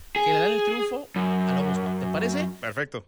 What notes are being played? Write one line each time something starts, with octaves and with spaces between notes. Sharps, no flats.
G#4
F#2